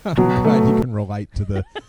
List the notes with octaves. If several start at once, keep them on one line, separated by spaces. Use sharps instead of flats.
B2 F#3
A3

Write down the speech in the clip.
I'm glad you can relate to the